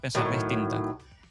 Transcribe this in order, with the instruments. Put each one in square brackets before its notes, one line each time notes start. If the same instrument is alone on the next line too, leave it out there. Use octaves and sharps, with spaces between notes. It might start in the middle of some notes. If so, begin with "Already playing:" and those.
[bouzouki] A2 D#3 F#3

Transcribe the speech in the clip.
pensar distinta.